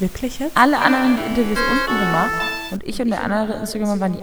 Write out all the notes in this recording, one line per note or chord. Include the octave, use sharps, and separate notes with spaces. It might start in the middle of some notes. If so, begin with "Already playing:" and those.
C#3 D4
D3 E3
C#4 C5
G#3 C#4 F#4 A4
E4 A5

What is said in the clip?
Wirklich jetzt? Alle anderen haben die Interviews unten gemacht und ich und der andere Instagramer waren die